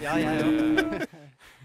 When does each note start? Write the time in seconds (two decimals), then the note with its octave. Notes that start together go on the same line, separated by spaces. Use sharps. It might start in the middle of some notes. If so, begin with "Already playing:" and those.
0.13 C#3 G#3 B3 D#4
0.45 D#4
0.75 E4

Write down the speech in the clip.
Ja, ja, jeg